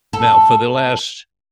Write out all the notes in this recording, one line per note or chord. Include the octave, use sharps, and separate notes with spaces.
A4